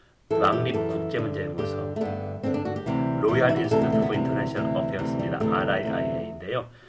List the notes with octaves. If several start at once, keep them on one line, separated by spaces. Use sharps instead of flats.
F#2 E3 A4
G4
G4
F#2 E3 A4
G2 D3
G2 D3 G4
A3
G2 D3 B3
G2 D3 C4
D4
F#4
G4
D2 C3 E3
D2 C3 E3
E4
F#4
G4
D2 C3 E3 A4
B3
A3
B3
D2 C3 E3
D2 C3 E3
D2 C3 E3
G3
D2 C3 E3 A3
D2 C3 E3